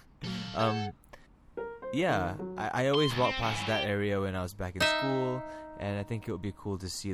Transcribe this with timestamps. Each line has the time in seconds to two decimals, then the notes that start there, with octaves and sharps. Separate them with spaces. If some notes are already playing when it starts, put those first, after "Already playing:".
0.24 A#2 F#3 A4 F5
0.59 G#4 A4 F#5 G6 G#6
1.57 A#4
1.82 C5
2.08 D#3
2.39 F#3
2.95 C6
3.10 C#2
3.24 C4
3.43 C#3 F#3
3.56 E3 F#3
3.69 G4
4.80 D#4 E5